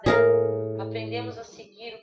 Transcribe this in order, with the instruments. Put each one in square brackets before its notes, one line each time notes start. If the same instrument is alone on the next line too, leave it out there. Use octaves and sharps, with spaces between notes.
[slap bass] A2 [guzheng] G#4 A#4 F5